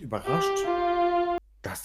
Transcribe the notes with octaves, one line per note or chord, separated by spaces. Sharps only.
G4
F4